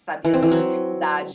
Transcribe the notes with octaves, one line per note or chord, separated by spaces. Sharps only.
E3
C4
E3
F#3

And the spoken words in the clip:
sabia das dificuldades